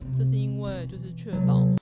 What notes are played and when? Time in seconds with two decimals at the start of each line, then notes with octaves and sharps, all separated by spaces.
0.01 C3
0.65 B2 E3
1.33 C3 F#3 G#3